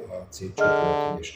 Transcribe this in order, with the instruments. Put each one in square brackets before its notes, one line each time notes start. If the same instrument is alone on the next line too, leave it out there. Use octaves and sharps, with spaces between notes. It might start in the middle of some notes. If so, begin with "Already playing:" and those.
[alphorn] D3 [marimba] G#4 D#5 F6